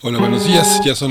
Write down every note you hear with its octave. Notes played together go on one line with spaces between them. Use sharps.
G3 G#4
G#5